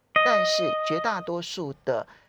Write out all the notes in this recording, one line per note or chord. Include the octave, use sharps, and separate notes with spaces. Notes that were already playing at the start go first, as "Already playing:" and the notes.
D#5